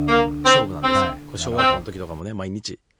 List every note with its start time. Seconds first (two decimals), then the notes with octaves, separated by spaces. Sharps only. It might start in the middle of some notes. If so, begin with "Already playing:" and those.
Already playing: D3
0.08 A#3
0.46 C4
0.83 C4
1.59 C4